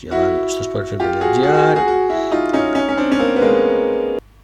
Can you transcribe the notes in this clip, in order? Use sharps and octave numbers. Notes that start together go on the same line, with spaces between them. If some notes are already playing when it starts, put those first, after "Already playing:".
E4 F#4
F4 G4
F#4 G#4
F#4 G#4
F#4 G#4
F#4 G#4
F#4 G#4
E4 F#4
D#4 F4
C#4 D#4
C#4 D#4
C#4
C4 D4
C#4
A#3 C4
B3
G#3 A#3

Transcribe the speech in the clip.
Διαβάζω στο sportfm.gr.